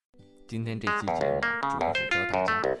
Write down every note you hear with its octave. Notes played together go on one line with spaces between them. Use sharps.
G#3
E2
C#2
A#3
C#3
E2
C5
F4
F#2
A3
C2